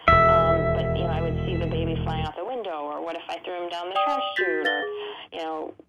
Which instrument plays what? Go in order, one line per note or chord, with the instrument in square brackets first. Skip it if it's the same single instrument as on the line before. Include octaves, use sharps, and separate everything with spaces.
[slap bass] E1 D#2 [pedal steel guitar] E5
[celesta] D5 G5 D#6
F#4 G6 A6 B6
B4 F5 A6 A#6 G7
G#4